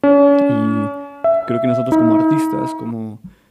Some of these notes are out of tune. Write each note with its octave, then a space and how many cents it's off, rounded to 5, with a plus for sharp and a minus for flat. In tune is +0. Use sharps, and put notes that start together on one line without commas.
C#4 +40
E5 +10
D#4 +40